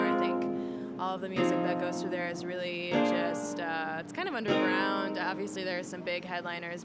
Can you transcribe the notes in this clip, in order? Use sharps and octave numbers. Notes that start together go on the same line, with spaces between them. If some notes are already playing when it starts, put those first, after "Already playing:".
Already playing: G#3 C4 F4 A#4
F3 C4 D#4 G#4
A#3 D4 G#4 C5
G#3 C4 D#4 A#4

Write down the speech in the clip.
I think all of the music that goes through there is really just, uh, it's kind of underground. Obviously, there are some big headliners,